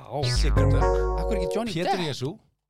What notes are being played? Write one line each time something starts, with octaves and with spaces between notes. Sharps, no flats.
B2
G#1
G1 C#3 C5
F#4 A#4 C#5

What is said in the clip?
Ekki Johnny Pétur Jesu